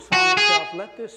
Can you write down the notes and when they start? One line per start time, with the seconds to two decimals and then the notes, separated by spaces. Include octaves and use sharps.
0.13 F#4
0.38 G#4